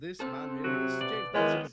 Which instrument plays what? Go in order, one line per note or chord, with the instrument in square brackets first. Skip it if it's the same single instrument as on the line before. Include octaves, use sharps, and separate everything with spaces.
[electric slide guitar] C4 A4
[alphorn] C3 [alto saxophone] F#3
[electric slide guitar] B2 [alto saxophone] D5
[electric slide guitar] D#3 A#4 C#5 [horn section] G#3 [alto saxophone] B3 [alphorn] E4